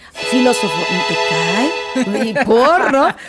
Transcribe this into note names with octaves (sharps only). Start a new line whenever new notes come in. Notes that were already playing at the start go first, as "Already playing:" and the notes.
G#4 B4 E5 A5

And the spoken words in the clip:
Filósofo, ¿te cae? ¿Y por, no?